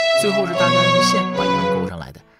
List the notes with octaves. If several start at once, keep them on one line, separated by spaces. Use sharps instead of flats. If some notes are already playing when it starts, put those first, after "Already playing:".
Already playing: E5
C#3 F#3
B2 F#3 C#5
B2 F#3
C#3 F#3 B4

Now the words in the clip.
最后是大家用线把羊勾上来的，